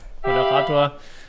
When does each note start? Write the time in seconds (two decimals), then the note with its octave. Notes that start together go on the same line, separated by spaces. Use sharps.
0.24 G4 E5 F5 B5